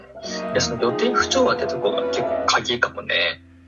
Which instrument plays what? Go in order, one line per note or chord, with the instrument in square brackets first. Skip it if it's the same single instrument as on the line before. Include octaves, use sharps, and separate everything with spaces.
[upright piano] E5
[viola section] F#3 A#3 D#4 [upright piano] D#5
[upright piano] E5
F5
[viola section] F3 A#3 D#4 G#4 [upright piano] G5
[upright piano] F#5
[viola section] G3 B3 D4 F4 [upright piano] F5
[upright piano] E5
[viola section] C#4 F#4 B4 D5 [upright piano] E5
[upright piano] F5
E5
D#5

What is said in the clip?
いや、その予定不調和ってとこが結構鍵かもね。